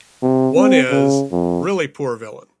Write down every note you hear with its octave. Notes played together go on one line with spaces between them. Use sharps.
C3
C4
C#3
F2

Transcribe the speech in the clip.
One is really poor villain.